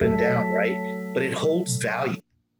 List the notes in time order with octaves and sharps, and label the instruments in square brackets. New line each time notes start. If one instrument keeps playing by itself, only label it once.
[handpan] F#3 A3 A4 E5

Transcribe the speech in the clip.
and down, right? But it holds value.